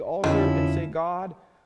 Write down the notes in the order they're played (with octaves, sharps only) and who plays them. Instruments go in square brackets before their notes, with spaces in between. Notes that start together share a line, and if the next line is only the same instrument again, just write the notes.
[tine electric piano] F2 D3 [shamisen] D#3 [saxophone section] F3 E4 [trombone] C#4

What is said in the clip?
altar and say, God,